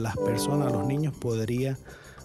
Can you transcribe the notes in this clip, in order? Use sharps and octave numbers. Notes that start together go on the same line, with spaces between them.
D3 G3 B4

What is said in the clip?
las personas, a los niños, podría